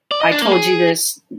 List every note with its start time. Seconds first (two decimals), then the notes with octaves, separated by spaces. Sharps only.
0.11 D5
0.22 D#5
0.32 D4
0.42 A#3
0.52 G#4